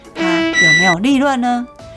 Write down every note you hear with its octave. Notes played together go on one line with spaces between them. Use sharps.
E4
B6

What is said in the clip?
它有没有利润呢？